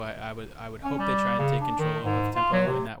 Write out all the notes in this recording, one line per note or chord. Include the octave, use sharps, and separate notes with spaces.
C#4
G3
C#3
D4
D#3
G#2
F4
F#3
C3